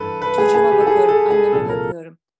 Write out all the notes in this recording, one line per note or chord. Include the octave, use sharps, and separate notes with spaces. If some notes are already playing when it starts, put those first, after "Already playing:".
Already playing: G2 E3 A4 B4
B4
G#4
G#4
G4
A4
G#4
A4
G#4
C2 A#2 F3 A4
A#4